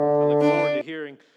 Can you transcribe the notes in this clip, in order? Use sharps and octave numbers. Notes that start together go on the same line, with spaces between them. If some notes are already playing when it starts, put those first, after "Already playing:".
Already playing: D3
D4